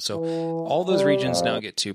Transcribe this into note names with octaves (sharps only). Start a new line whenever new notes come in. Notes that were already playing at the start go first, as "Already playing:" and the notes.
E3
G3
F2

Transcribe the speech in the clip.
So all those regions now get two.